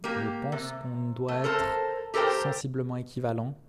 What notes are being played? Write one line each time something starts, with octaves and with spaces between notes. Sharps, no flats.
A#3 G4
C3
A3
A4 A#4 C5 A5
G4 A4 A#4 C5 G5